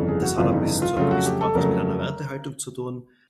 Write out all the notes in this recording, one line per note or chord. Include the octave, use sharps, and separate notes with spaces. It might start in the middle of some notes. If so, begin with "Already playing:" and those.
Already playing: G1 F2 C#3 E3 G3
G#4
F#4
G1 F2 C#3 E3 G3 F4
D#4
D#4
F4
F2 C#3 F#3 A3 F4
F#4
G4
A4
F2 C#3 F#3 A3 A#4